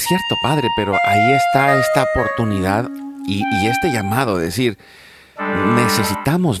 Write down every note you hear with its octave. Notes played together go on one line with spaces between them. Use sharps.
A#5
F5
D#5
C#5
C#4
G5
G3 G#3 D4 A4